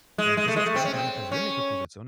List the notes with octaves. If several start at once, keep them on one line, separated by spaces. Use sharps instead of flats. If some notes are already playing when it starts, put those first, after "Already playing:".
G#3
G#3
A3
G#3
A3
C4
C#4
C4
C#4